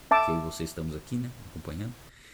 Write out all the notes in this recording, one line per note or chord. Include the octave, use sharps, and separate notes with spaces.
E5 A5 D6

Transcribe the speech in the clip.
que eu e você estamos aqui né, acompanhando,